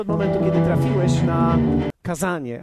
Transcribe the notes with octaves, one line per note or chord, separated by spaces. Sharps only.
E3
G3
E3
E3
C#3
C#3
E2
E2
D#2
D#2
D3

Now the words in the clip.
od momentu, kiedy trafiłeś na kazanie